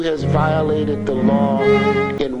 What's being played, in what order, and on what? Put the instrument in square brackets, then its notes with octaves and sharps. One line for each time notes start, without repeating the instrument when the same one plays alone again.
[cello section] F2 C#3 F#3
G#2 G#3
A2 F3 G#3
F#2 C#3 G#3 G#4